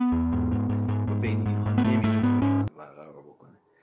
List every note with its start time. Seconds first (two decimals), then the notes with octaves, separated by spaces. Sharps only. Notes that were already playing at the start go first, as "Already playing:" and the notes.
Already playing: B3
0.12 E2
0.32 G#2
0.51 G#2
0.69 G#2
0.88 G#2
1.08 G#2
1.27 G#2
1.46 G#2
1.66 G#2
1.78 B3
1.84 G#2 A3
2.04 G#2 A3
2.23 G#2 B3
2.42 G#2 C#4